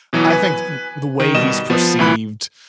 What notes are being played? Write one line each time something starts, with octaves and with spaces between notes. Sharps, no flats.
B2 E3 F#3 B3
B4 G#5
D#3
B2 G3 D#5 E7
F3 B3
C2 E3 B5 F#6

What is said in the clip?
I think the way he's perceived,